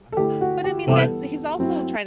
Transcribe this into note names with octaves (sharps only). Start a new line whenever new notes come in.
A4
D3 A3 E4 G4
F#4
G4
E3 G3 B3 A4
F#3 C4 E4